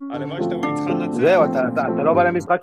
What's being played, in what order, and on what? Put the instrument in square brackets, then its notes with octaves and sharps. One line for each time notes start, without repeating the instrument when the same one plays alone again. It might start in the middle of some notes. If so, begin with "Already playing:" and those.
Already playing: [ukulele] C#4
[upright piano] D3
F3 A3 C4 F4
[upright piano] D3 [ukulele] D4
[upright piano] F3 A3 C4 F4
A#2
F3 A3 C4
A#2
F3 A3 C4
G2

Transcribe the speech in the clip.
הלוואי שהיא צריכה לנצח. זהו, אתה, אתה, אתה לא בא למשחק